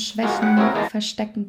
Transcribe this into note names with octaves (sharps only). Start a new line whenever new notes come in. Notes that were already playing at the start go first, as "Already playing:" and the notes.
G#3 A#3 F4 F#4 G#4
G#2 G3 F#5
C4 C#4 E4 F#4 G#4 A#4
E2 G#3 A#3 D#4 A5 A#5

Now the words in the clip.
Schwächen verstecken